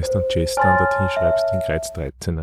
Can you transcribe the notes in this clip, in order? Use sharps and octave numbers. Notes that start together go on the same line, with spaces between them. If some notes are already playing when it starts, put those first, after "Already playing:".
C5
C#5 G#5 A5 C6 F6 A6
E5